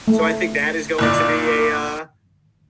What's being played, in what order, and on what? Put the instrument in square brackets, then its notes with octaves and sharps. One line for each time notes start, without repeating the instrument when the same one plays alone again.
[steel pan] A3
[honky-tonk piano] F#1 A#2 D5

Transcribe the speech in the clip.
So I think that is going to be a. Uh,